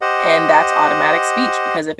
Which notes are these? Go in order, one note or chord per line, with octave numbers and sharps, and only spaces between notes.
G4 C5 D#5 F#5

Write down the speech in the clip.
and that's automatic speech because if